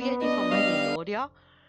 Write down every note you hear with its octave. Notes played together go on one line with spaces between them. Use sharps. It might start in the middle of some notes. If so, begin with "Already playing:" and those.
Already playing: B3
D4 D#5
G3 F5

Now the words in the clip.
jy nie van my nie, Nadia?"